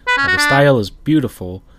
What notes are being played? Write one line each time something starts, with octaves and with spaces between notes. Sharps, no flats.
B4
C#4
F#4
D4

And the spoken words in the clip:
Uh, the style is beautiful,